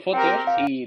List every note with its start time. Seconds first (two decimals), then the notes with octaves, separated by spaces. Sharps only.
0.13 C4 G4 A#4 G5
0.47 F5